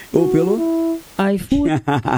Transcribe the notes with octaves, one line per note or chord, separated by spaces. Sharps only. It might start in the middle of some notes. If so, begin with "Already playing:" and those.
F#4
E4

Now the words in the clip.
Ou pelo iFood.